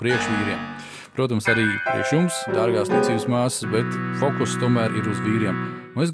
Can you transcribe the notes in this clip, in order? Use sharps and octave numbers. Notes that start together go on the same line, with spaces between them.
G1 A#3 G#5 F#6
F#6 G6 A6 C7 C#7 D#7
C5 E5 G5
F#3 G3
F3 G#3 B3 C#4 G4
B2 E3 F#3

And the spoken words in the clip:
priekšvīriem. Protams, arī priekš jums, dārgās ticības māsas, bet fokus tomēr ir uz vīriem. Un es